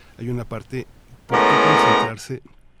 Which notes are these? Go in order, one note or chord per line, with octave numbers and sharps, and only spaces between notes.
A2 G#3 B3 C#4 A#4 A#5